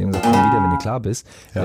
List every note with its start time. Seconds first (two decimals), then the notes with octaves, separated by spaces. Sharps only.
0.13 F3
0.23 A#2
0.33 C#3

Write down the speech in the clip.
Die haben gesagt, komm wieder, wenn du klar bist, Ja.